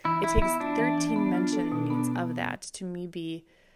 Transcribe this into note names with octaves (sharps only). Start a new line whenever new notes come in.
E3 E4
E3 E4
B3 E4
D4 F4
E3
E3
B3
F4
A4
B2
B3